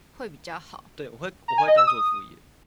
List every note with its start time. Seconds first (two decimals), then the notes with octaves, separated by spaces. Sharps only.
1.48 A#5
1.58 G#5
1.68 D#5
1.77 E6
1.87 D#6